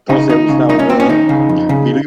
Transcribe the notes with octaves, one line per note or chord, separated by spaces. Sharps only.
C#3 D#4
D#2 D#4
C#3
C2 D#4
C#4
A#2 C4
C#4
D#2 D#4
C#3
F2
C#3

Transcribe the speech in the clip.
pozje uznal, e, bili